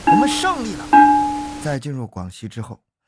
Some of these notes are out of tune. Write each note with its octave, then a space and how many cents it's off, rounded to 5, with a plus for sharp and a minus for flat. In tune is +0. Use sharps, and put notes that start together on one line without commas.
D4 +30
D4 +5